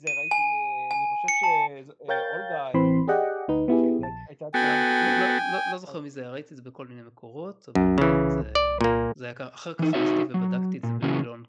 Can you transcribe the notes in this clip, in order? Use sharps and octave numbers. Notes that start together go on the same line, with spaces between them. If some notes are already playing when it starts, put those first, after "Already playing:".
D#7
G#5
G#5
C#7
A5
A#4 C#5 F5 G5 G6 A6
A1 E3 C4 B5 C6
G4 G#4 D5 D#5 F#5 G5
D2 D#4 B4
B3 E4 G4 G#4
A#1 A5
B3 F#4 A4 G5 G#5
C2 F#2
C#3 E3
D5
A#2 A#3
E3 D#4
D#4 F#4 C#5 E5
F#3
A#2
C#3 E3 F#3 A#3 C#4